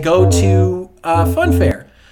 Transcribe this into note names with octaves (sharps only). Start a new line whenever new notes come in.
G2
F2
G2
G2
F2
F2